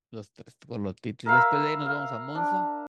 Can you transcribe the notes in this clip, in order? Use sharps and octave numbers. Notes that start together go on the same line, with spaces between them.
A#4 E5 F5 B5
F5
D4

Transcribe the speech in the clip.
los tres colotitos. Después de ahí nos vamos a Monza.